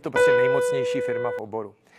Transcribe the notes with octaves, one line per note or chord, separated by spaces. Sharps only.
B4